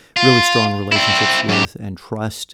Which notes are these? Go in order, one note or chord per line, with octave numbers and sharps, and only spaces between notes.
F4
C4 E4
F#2 G4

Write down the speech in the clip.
really strong relationships with and trust.